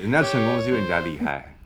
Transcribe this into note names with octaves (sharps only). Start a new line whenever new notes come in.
G4 C#5
C5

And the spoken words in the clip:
人家成功是因为人家厉害。